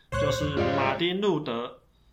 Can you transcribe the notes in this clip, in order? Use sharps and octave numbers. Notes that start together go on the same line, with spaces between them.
C#2 A#2 G#3 C5 C#5 F#6
F2 E3 F3
G#2 G3 G#3 F4 D5 F5